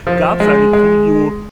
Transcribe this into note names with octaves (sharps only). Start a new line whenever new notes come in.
F3
G#3
G#3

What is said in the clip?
gab es eine Preview